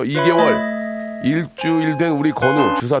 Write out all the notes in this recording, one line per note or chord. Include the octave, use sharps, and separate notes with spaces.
F4 B4 C#5 E5 B5
A3 D#5 E5 G#6
C5 G#5
B4 F5 G#5 C6 F#6
C#4 D4 A5 C6